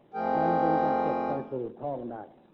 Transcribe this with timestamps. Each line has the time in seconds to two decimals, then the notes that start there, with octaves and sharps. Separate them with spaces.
0.14 F2 F3 A3 G#4 A#4 G5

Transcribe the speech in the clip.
มันจึงจะตกไปสู่ท้องได้